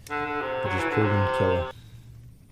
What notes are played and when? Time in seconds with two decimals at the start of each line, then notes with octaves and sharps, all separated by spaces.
0.11 D3
0.26 D3
0.41 C3
0.66 F#3
0.78 E3
0.91 D3
1.03 C3